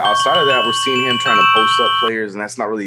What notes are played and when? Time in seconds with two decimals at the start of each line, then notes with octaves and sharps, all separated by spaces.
0.04 C#6 G6 G7
0.20 F#7
0.35 F#7
0.50 E7
0.65 F#7
0.86 D7
0.96 E7
1.11 F#7
1.26 C#6 E6 G6 E7
1.36 D7
1.41 E7
1.57 G7
1.71 F#7
1.86 G7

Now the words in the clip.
Outside of that, we're seeing him trying to post up players, and that's not really